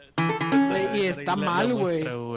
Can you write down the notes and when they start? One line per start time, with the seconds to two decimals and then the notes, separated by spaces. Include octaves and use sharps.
0.18 E3
0.29 A4
0.41 E3
0.52 C#4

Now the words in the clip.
Güey, de y está mal, güey.